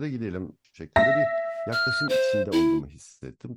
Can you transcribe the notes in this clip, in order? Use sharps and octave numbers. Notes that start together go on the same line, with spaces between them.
E5 A#6
F6
C5
E4